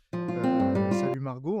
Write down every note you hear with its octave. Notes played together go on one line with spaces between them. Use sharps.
F3
F4
C4
G2
G3
F4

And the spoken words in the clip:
Euh, salut Margot.